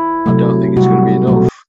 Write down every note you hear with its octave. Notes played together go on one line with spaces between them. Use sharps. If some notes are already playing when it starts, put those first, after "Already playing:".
Already playing: E4
C3 F#3 A3
C3 G3 F#4
B2 F#3 A3